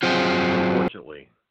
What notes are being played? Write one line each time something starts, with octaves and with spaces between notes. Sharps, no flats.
F#3 C4 F4 G#4 C5